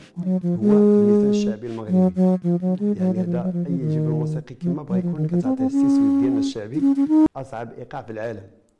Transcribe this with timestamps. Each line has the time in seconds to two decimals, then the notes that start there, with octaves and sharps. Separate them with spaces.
0.16 F3
0.24 F#3
0.42 F3
0.60 G#3
1.88 F#3
2.16 F#3
2.43 F3
2.61 F#3
2.79 G#3
2.98 F#3
3.15 F#3
3.25 F3
3.43 F#3
3.53 F3
3.67 F3
3.80 D#3
4.62 F3
4.89 F#3
5.03 F3
5.16 D#3
5.30 F3
5.44 C4
5.58 C4
5.71 C#4
6.74 D#4
6.81 C#4
6.96 C#4
7.08 D#4